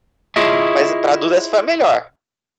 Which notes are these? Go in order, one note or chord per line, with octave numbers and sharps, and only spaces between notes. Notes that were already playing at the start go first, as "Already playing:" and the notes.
E4 F4 G#4 C#5 D#5 E5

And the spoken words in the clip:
Mas pra Duda essa foi a melhor.